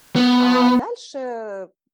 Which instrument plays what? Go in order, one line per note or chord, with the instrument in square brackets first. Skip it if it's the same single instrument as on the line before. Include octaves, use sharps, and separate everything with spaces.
[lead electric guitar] B3